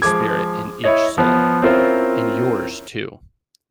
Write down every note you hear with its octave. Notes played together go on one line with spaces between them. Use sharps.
F3 G#3 D6 G#6
E4 C#5 D#5
F3 B3
C4 C#4 E4 F4 A#4 C5